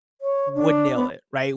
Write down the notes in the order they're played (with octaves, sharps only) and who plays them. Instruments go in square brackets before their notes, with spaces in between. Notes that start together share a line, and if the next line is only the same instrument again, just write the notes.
[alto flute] C#5
D4
B3